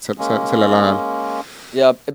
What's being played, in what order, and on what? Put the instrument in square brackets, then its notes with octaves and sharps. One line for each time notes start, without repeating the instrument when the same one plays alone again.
[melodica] G#3 A#3 C#4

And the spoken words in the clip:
sel-, sel-, sellel ajal ja